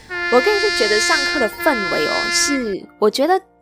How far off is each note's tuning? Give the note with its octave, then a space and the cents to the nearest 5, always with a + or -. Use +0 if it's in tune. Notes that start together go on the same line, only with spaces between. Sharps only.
F4 +0
F4 -20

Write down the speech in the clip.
我个人是觉得上课的氛围哦，是我觉得